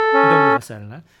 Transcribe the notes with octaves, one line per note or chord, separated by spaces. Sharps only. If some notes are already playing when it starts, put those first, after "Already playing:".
Already playing: A4
C#4